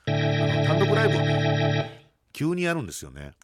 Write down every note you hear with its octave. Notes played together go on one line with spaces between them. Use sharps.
A2 D3 E5 G5 G#5 A#6